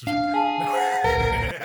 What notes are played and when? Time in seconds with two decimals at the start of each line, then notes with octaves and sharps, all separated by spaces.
0.07 D4 F5
0.34 G#4 F5 A5
0.73 C5 F#5
1.04 D1 A#1 A#4 B4